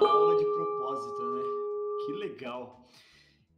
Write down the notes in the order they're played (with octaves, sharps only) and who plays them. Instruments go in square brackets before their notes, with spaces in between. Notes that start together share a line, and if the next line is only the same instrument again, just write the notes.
[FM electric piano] G#4 D6